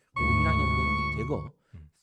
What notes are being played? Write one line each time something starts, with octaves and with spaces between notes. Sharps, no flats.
D2 G#2 C#6